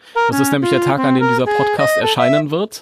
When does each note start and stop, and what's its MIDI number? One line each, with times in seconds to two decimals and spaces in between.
0.15 0.29 70
0.32 0.53 61
0.62 0.91 65
0.97 1.20 60
1.20 1.37 70
1.46 1.77 68
1.78 2.02 75
2.03 2.13 69
2.18 2.39 76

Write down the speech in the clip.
Das ist nämlich der Tag, an dem dieser Podcast erscheinen wird.